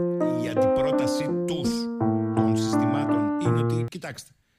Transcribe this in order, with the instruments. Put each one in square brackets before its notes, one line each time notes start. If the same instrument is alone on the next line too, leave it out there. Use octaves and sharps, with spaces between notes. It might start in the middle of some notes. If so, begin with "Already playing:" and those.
Already playing: [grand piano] F3
D#4
C4
D4
F3
A#3
A2
A2
D4
D4
A#2